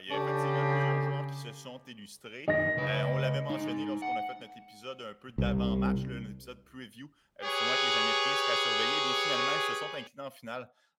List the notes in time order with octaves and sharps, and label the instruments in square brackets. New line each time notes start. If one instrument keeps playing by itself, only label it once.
[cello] C#3 [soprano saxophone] D4 [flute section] G4 A4 C#6
[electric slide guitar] F#2 D#3 [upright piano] D#5 A#6
[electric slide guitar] C#3 B4
G#3 D#4
F#5
[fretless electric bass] C2
[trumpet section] G4 G#4 B4 C#5